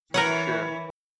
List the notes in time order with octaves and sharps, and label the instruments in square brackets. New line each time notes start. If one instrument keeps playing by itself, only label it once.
[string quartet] E3 E4 [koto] A#4 B4 F#5 [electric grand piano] C#5